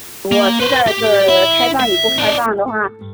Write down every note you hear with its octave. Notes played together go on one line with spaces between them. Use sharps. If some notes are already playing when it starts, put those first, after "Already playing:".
A#3
B4 C5
G4
E4
E5
D#4 D5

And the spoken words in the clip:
我觉得这开放与不开放的话，